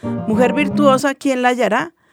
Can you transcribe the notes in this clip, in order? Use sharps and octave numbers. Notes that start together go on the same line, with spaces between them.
A#2 A#3 D4 G4
F3
D#3 F#3 G3 A#4 B4 D5
G3 G#4
C#3 G#3